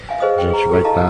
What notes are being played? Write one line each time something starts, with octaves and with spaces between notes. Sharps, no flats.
E5 F5 G#5
G#4 B4 C5 D#5 F5 D#6
B4 G5
G#4 A#5
F4 G4 A4
E4 G4 D#5 F5 A5 A#5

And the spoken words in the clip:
A gente vai estar